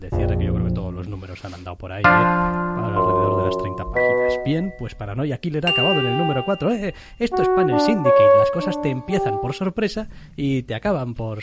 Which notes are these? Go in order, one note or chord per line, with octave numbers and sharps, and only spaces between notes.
A#1 F2
F3 D4 F4 C6
F#2 C6
B2 D#5 B6
G4 F7
F#4
D4
C#5
D4
G4